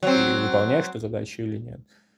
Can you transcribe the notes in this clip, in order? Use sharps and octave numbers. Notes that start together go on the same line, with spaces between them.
F#3 C4